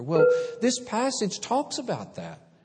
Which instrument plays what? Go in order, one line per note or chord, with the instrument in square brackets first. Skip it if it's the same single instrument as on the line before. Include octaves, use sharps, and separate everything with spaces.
[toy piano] A#4 B4